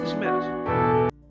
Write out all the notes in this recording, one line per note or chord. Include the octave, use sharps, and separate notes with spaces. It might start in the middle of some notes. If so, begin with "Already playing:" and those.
Already playing: E3 B3 D4
F#4
E2 B2 B3 A4